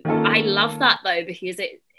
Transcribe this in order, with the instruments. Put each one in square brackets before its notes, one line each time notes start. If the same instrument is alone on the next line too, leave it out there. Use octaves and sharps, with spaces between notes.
[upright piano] D#3 A#3 C#4 F4 A4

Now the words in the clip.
i love that though because it